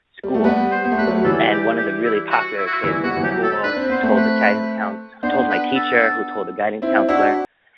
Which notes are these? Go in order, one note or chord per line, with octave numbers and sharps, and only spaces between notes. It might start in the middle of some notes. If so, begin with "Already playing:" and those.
G3
A3
G3 B3 B4
C5
B3
A3
G3 B4
F#3 A3
E3 G3 A4
G4
G4
E4
F#4
E4
F#4
E4
E3 G3 E4
G3 B3 F#4
E3
F#3 G4
A4
D4 B4
C4
B3 C5
A3 C4
B4
B3 D4 C5
B4
A4
C4 E4
D4 E4 F#4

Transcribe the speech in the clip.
school and one of the really popular kids in school told the guidance counselor, told my teacher, who told the guidance counselor,